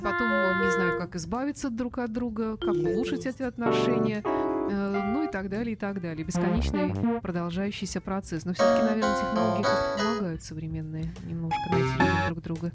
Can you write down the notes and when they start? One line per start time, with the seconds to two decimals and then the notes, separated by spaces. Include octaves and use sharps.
0.03 F4
0.30 C#5
0.59 A#4
2.62 F4
2.85 A4
3.66 B2 D3 G3 A3 F#4 A4
4.25 C#4 D#4 E4 F#4 G#4
4.94 G4 F5
5.49 C2
6.35 F3
6.57 C#2
6.74 D4
6.89 G2
7.03 A#3
8.59 F#2 F#3 A#3 D#4 C#5
9.02 C4 F4 F#5 B5
9.36 A2 F3
9.63 B3 C#4 E4 F#4 A4
9.97 G#4 B4 E5 A#5 B5
11.51 G#5
11.72 C3
12.00 F#2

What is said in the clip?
потом не знают, как избавиться друг от друга, как и улучшить эти отношения, э, ну и так далее, и так далее. Бесконечный продолжающийся процесс. Но все-таки, наверное, технологии как-то помогают современные немножко найти людям друг друга.